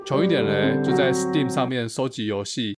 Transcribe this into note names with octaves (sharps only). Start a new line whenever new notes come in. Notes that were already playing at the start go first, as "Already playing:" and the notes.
Already playing: G4
G3
D3
C4
F#3 F#4